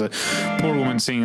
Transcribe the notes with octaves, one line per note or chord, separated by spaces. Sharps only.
E3 G#3 A#3 D4 F5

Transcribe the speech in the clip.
a poor woman singing